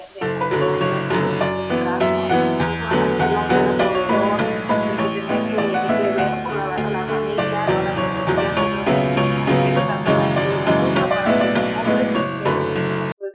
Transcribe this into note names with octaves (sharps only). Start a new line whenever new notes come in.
F#1 A4
B4
F#2 D3 F#3
C#5
F#1 C#5
F#2 D3 F#3
F#2 D5
E3 B3
F#2 E5
E3 B3 F#5
E2
D3 F#3 B3
E2 F#5
D3 F#3 B3 F#5
B1 D5
C#5
A2 G#3 B4
B1 A4
A2 G#3 B4
A1 C#5
A2 G#3 B3
A1 D5
F#5
A2 G#3 B3 E5
E5
D2 F#5
D3 A3
D2
D3 A3
F#1 D5
E2 B2 F#3 D5
F#1 C#5
C#5
E2 B2 F#3
D5
C#2 C#5
C#3 F#3 B3 E5
C#2 C#5
C#3 F#3 B3
G#1 C#5
F#2 C#3 E3 G#3 C#5
G#1 D5
F#2 C#3 E3 G#3
B1 C#5
D5
A2 G#3 B3 E5
D5
B1
A2 G#3 B3
F#1 C#5
F#2 D3 A3 B4
F#1